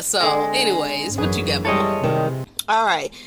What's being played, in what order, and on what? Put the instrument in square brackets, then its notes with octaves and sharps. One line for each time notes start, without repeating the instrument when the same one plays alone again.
[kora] D3 C4 [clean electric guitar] G#3
[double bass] F#2 E3 [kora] G#4 B4
[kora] E3 G#3 [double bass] G3 [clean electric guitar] A4 C#5 D#5
[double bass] C3 [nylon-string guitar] D#3 G3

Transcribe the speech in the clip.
So, anyways, what you got, Mama? All right.